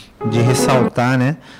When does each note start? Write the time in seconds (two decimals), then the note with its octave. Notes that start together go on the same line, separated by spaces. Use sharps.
0.21 D3 F#3 C#4 G#4
0.46 G#4
0.59 B3
0.72 A3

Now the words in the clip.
de ressaltar, né?